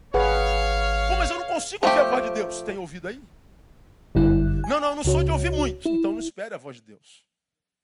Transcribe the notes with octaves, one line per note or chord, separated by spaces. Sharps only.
G#1 G#4 B4 C#5 F5 F#5
F3 A3 G4
G1 F#2 D3 G3 E4 F#6
G#5
C#2 C#3 F#4 C#5
E4